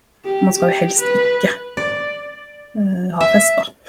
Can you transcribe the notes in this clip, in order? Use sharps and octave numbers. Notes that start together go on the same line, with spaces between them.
G4
G4
B4
D5
E5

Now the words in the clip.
Man skal jo helst ikke eh, ha fest, da.